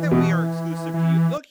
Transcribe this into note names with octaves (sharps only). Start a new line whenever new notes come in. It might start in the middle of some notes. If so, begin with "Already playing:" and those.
Already playing: E3
B2
E3